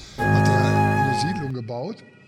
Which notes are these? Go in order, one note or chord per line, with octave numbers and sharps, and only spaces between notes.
G#1 G#5